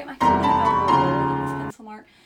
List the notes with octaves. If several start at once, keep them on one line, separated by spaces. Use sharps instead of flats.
F1 E2 C3 D#3 G3 A#5 C6
A5 B5
B5 C#6
D#2 C#3 F3 A#5 C6